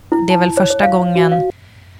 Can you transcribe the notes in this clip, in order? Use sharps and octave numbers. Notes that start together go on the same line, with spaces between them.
E4
A5
C#5
C#5
F5
F#4
F5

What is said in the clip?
det är väl första gången